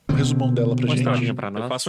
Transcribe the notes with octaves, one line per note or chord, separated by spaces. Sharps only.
B2 D3 C4